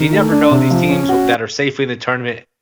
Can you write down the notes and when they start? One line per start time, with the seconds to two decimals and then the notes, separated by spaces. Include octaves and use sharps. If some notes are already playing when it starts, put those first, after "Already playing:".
Already playing: D#3
0.13 A3
0.32 D4
0.51 C3
0.70 F3
0.90 C#4
1.09 F#4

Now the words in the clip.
You never know these teams that are safely in the tournament.